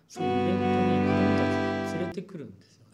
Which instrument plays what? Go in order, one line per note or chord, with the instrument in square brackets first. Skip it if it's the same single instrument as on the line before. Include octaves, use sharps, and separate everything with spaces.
[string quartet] G2 D3 G3 B3 F#4
F#4
E4 G4